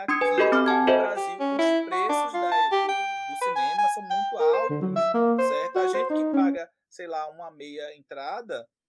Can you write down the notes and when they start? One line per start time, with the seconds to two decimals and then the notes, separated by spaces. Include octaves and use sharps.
0.08 D4 C6 D#6 G#6 C#7
0.21 B4 G#5
0.38 F#4 G4 A4 D#5 B5
0.52 C4 B5 D6 F6
0.66 F#5 G#5 A5 G#6
0.87 F#4 A4 C5 D#5 E5
1.16 G4
1.40 C#4
1.59 E4
1.92 F#4
2.09 D4
2.34 F4
2.52 A5
2.72 G4
2.89 G5
3.42 B4
3.56 G#5
3.78 G#5
4.10 G5
4.39 A#4
4.53 C5
4.70 D3
4.82 F#3
4.96 E5
5.14 A#3
5.39 C5
5.76 F#4
5.94 C5
6.10 D#4
6.33 C#4